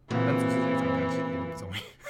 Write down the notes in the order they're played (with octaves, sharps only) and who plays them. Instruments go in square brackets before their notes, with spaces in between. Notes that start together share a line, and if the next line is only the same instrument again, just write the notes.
[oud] A#2 C#3 F#4 [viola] E3 [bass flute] C4